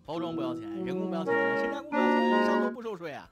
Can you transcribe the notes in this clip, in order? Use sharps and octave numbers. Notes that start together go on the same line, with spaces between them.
B2 E3 A#3 E4
F#3
G#3 A#3 C#4 A#4 C#5
A#3 D4 D#4 F4 F#4 C5 A#5
G#3